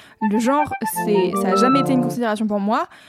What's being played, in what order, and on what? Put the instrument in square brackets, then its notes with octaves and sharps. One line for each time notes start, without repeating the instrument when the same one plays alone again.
[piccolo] A5
A5
A5
G5
G5
A5
[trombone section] F3 A3 [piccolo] A5
[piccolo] A#5
[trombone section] G3 A#3 [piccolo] D6
[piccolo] E6
[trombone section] D3 F3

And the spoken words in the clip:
Le genre, c'est, ça a jamais été une considération pour moi.